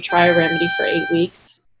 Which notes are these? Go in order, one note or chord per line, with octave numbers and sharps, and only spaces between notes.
G5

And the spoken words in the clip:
try a remedy for eight weeks,